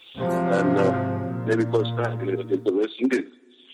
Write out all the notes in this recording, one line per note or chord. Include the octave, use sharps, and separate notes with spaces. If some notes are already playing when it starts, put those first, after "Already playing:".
G#2 C3 F3 F#3
A#2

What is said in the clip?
And uh, maybe first time against the West Indies,